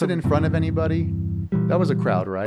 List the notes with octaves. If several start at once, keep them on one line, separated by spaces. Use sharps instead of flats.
E2 G2 C3 E3
A#2 E3 G3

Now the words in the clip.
Dustin in front of anybody? That was a crowd, right?